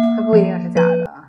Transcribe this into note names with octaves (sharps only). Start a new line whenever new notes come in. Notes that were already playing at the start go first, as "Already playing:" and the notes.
Already playing: A#3 E5
F3
F3 B4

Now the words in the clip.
它不一定是假的。